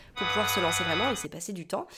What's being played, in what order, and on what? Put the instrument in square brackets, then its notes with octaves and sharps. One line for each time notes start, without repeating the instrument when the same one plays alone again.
[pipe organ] G2 B4 F#5 B5 D#6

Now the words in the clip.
pour pouvoir se lancer vraiment, il s'est passé du temps.